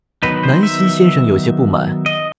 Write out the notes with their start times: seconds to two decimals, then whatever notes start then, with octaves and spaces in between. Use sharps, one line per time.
0.23 D#3 F#3 B3 D#4 B4
0.43 C5
0.63 E5
2.06 D#5